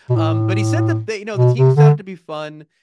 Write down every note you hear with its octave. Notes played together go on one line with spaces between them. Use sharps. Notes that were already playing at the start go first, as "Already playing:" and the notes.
B2
A2
B2
C3
D3